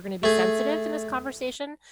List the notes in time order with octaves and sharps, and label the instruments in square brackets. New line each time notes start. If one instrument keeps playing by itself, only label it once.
[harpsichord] A3 G#4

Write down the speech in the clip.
going to be sensitive in this conversation